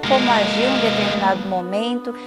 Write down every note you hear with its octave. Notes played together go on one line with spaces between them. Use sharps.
G#3 A#3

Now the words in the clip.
como agiu em determinado momento